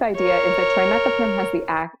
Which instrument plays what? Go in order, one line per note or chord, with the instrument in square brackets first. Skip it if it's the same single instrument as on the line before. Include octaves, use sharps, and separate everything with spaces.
[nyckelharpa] A#4 C#5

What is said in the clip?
idea is that trimethoprim has the act,